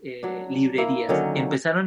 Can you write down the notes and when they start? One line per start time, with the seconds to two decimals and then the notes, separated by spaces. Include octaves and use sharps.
0.23 F#3 D4
0.78 A#3 E4
1.09 D3 D#3 F#3 C#4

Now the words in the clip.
eh, librerías. empezaron